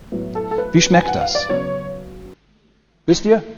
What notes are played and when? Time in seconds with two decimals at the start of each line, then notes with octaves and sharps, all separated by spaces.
0.12 A2 F#3 B3
0.35 A4
0.51 A4
0.58 B4
0.94 G#5
1.08 F#5
1.21 F5
1.35 D5
1.49 C#3 F#3 B3 C#5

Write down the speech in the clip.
Wie schmeckt das? Wisst ihr,